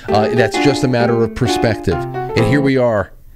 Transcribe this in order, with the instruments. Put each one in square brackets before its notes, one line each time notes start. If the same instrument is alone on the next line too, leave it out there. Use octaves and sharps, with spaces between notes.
[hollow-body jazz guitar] A3 [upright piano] G4
[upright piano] G#4
G4
[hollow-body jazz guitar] D4 F4 G#4 [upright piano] F#4
[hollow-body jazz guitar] A3 [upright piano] G4
[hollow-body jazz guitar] D4 F4 G#4 [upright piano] F#4
[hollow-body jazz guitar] C3 [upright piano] F4
[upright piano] F#4
A4
[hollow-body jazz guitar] E3 A3 C4 [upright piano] G#4